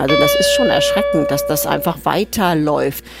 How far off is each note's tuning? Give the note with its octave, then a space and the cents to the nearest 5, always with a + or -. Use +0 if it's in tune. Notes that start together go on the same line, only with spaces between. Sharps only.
D5 -45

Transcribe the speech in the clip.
Also das ist schon erschreckend, dass das einfach weiterläuft,